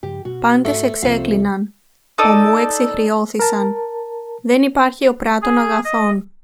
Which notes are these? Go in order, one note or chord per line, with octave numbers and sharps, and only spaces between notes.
G2 C#3 F3 G4
B2 F#4
G#2 A3
C2 F2 C3 C5 F5
D#4 A4 D5 D#6
A#4 A5
G#4
D#5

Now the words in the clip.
Πάντες εξέκλειναν. Ομού εξηχριώθησαν. Δεν υπάρχει ο πράτων αγαθών.